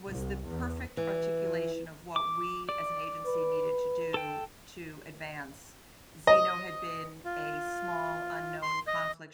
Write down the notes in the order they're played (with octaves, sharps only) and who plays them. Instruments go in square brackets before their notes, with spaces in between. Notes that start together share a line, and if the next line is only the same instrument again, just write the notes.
[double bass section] C2
E2
[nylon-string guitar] E3
[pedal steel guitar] D6
D5
[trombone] B4
[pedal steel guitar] A4 G5
[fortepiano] D#5
[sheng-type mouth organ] F4
C6
D#5